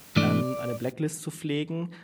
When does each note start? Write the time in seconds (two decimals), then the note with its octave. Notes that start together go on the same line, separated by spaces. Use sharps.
0.16 G#2 E3 A3 D4 D5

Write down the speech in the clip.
ähm, eine Blacklist zu pflegen.